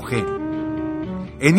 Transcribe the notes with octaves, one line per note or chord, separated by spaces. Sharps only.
G4
D#4
F#3